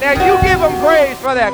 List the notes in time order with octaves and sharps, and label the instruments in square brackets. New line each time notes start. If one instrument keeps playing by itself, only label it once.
[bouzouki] D#3 F#4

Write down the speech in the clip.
Now, you give them praise for that.